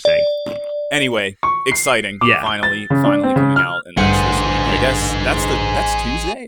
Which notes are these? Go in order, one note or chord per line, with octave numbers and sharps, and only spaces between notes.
D5
C#6
C7
D6
G7
A6
C#3
D4
C4
C#3
F6
A1 D2 G2 G#4 C5 F#5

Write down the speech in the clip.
saying. Anyway, exciting. Yeah. Finally, finally coming out, and that's this week. I guess that's the that's Tuesday.